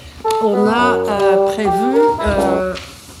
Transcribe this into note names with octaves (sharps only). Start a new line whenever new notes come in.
A4
B3
F#2
G3
G4
A#4
E4
C#2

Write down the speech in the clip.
on a euh, prévu euh,